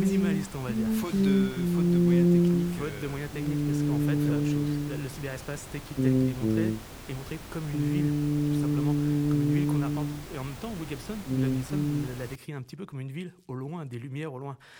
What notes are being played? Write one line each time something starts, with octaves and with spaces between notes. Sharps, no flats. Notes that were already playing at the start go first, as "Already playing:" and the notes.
Already playing: G3
A3
G3
F3
D3
C3
A2
D3
C3
D3